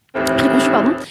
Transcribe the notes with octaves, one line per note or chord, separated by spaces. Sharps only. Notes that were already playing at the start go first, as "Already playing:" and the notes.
D#2 A2 E3 C4